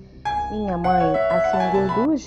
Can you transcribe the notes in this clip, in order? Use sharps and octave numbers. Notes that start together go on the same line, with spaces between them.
G#5
F#5
C#5
E5
E5
F#5
A5
G#5
A5
B5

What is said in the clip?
Minha mãe acendeu duas